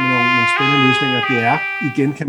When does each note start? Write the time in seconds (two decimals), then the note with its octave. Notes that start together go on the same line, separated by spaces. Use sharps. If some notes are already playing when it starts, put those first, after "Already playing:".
Already playing: F4
0.57 G#4
1.24 G4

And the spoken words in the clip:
med nogle, nogle spændende løsninger. Det er, igen kan